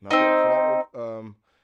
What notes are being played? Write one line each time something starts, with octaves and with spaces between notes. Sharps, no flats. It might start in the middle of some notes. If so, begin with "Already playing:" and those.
C4 D#4